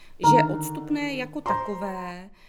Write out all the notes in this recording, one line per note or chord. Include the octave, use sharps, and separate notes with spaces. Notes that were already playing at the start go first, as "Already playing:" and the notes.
D3 D#3 A#4
C5 A#5 C6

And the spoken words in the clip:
že odstupné jako takové